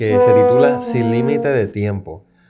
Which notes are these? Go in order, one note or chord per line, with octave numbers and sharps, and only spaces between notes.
B3
A#3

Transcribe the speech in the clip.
se titula Sin límite de tiempo,